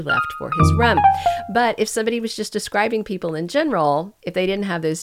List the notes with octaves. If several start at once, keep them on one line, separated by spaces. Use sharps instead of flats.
F6
D#6
D#6
F2 D#3 D6
A#5
G#5
G5
F5